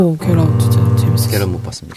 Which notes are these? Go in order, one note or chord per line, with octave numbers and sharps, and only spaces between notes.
G2 A#2